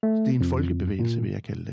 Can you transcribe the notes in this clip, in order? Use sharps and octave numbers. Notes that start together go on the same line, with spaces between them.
A3
F2
A#2